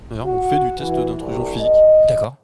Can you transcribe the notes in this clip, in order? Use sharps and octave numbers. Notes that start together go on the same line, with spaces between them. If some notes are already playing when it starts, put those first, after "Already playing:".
F#4
E3
C2
D#5